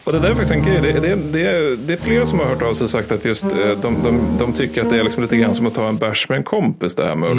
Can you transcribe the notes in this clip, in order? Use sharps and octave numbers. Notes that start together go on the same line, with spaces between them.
D2 C3 D#3
D#3
D#2
G3
D#2
A#3
A#3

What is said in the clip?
Och det där är faktiskt en grej. Det, det, det, det, är flera som har hört av sig och sagt att just eh, de, de, de tycker att det är liksom lite grann som att ta en bärs med en kompis det här med att mm.